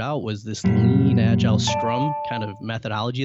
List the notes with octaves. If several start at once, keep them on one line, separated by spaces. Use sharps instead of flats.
F#2 A#2 G3
D5 A5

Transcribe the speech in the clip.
out was this lean, agile, scrum kind of methodology